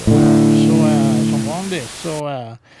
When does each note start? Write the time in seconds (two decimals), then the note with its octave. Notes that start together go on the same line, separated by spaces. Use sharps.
0.07 A2 D3